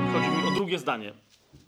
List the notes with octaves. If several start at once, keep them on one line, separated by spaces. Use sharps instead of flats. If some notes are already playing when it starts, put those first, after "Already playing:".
Already playing: B2 F#3 C#4
B5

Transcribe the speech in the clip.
Chodzi mi o drugie zdanie.